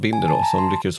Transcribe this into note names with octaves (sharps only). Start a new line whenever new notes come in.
G#5
A5
A#5
C6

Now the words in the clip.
Binder då, som lyckades